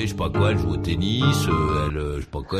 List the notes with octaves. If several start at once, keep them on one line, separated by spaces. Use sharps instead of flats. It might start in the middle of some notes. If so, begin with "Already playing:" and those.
Already playing: G2 D3 G#3 D4
G2 D3 G#3 D4 F4
G2 D3 G#3 D4 F4 D6 F6
C6 D#6
D#6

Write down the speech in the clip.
je sais pas quoi, elle joue au tennis, euh, elle, euh, je sais pas quoi,